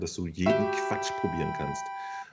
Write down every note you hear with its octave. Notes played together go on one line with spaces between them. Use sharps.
F#4 G4 E5 G5 B5